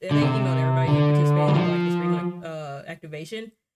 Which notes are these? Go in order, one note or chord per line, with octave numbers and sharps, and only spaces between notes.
D3
C3
D3
G3
F3